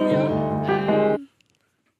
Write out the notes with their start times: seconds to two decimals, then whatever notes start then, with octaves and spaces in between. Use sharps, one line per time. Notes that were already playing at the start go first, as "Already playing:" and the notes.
Already playing: G3 D#4
0.11 D3
0.30 D2
0.50 D2
0.68 G3 G4
0.88 D#3 G#3